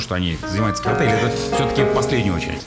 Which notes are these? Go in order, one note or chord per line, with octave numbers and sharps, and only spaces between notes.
D#4
D5
C#3 F#3
A#3
A#3 C4 G#4 C#5
C3 G#3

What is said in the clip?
что они занимаются карате, или это все-таки в последнюю очередь?